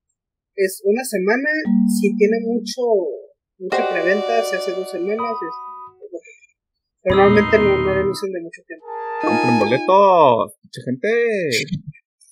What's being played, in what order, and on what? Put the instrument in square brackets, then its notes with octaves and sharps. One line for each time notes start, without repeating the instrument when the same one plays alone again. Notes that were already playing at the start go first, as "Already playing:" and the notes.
[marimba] G3 A#3
[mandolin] F#4 [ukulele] G4 C5 [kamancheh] D5 [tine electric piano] D#5 F#5
[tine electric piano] B5 D#6
[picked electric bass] E2 A#2 C4 [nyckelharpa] D#4 C6 [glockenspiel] B5 D#6 E6
[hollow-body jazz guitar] B2 D#3
[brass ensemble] G#4 A#4 A5
[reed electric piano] D#4 F4 [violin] G#5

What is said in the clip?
es una semana, si tiene mucho mucha preventa, se hace dos semanas. pero normalmente no, no, lo anuncian de mucho tiempo. Compren boletos, mucha gente.